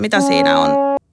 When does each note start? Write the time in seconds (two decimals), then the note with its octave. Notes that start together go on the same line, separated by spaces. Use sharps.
0.17 C#4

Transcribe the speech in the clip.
Mitä siinä on?